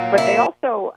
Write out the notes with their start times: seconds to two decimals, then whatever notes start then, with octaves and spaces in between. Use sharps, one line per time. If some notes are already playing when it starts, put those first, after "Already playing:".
Already playing: A#2 F#3 A#3
0.18 E4